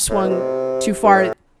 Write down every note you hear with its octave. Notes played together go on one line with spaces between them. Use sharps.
A2
B2
C3
G2
A2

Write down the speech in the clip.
swung too far